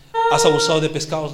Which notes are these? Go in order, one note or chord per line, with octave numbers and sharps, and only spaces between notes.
A#4